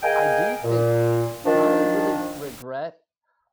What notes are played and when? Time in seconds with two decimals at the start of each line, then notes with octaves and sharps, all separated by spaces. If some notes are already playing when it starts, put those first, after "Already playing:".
0.03 G#4 A#4 D#5 F5 G5 G#5
0.64 A#2
1.46 D#3 F3 D4